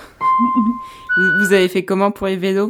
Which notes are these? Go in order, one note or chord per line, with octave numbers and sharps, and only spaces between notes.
C6
F#6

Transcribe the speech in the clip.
Oh. Vous avez fait comment pour les vélos?